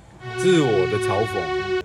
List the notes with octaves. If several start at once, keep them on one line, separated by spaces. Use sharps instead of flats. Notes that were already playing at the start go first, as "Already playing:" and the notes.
F#4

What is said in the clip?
自我的嘲讽。